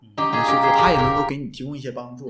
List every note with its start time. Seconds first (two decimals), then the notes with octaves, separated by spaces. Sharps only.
0.17 D#4 G4
0.33 F4 G#4
0.48 G4 A#4
0.63 G#4 C5
0.78 G4 A#4
0.98 G4 A#4